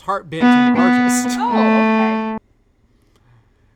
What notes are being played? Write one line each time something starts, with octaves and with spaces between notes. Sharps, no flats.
B3
B3
A3